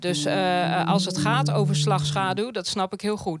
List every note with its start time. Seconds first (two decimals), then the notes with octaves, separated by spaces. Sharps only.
0.07 D3
0.62 E3
0.89 F#3
1.16 D3
2.18 C3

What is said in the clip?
Dus uh, als het gaat over slagschaduw, dat snap ik heel goed.